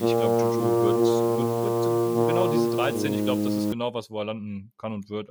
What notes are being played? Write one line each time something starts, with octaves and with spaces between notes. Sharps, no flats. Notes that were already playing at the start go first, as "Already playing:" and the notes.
Already playing: A#2
A#2
A#2
A#2
A#2
A#2
G#2